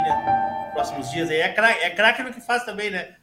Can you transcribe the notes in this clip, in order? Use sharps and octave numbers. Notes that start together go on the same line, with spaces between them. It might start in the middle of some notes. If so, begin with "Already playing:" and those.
Already playing: G5
A5
G5
F5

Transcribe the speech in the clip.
nos próximos dias. Aí. É craque é no que faz também, né?